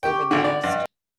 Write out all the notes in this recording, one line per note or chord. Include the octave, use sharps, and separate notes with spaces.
G4 G5 C#6 D6
G#1 D3 F#5
D5
G2 D#5